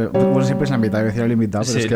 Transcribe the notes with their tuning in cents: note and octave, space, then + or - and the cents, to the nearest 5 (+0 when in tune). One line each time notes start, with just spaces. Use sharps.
G3 -30 C#5 -10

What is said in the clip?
eh, Bueno, siempre es la invitada, iba a decir el invitado, pero Sí, es que